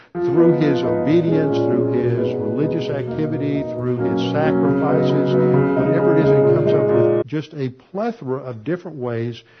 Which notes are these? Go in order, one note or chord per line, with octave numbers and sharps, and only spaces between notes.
F3
B3 D#4
F3
B3 D#4
A#2
G#3 C#4
A#2
G#3 C#4
B2
G#3 B3 D#4
B2
G#3 B3 D#4
B2
A#3 D#4
B2
A#3 D#4
B2
F#3 A#3 C#4
B2
F#3 A#3 C#4
C#3
F#3 B3 D#4
C#3
F#3 B3 D#4
C#3
G#3 D#4
C#3
G#3 D#4
A#2
G#3 D#4
A#2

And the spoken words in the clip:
through his obedience, through his religious activity, through his sacrifices, whatever it is, and comes up with just a plethora of different ways